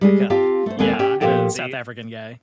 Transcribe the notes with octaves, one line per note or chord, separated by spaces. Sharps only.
G3 G#3 G#4
C4 F4 G4 F5 A5
A3 C5
D#2 G#3 C4 A4 B4 G#5
C#4 G4 G5
A#2 F3 G4 A4 G5